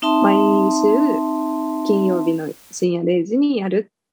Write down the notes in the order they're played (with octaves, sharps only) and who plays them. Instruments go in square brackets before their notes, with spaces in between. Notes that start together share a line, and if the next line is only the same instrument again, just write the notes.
[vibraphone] C4 D#4 E5 A5 C6